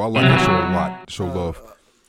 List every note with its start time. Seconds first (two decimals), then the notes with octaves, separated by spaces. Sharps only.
0.16 C3
0.23 F#3
0.30 E3
0.37 F#3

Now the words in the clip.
I like that show a lot. Show Uh, love.